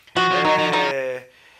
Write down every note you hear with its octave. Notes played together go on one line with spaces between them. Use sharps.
F3 F#4
F3
F#3 D#4
F3
F3 D#4